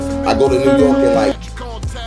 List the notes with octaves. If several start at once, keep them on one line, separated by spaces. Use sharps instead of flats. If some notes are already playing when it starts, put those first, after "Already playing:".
Already playing: C#4
C#4
C4
C#4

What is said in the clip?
I go to New York in like